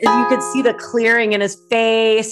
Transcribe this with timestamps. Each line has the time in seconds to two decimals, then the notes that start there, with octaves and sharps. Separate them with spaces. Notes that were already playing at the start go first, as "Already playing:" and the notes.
0.06 F3 G#4 B5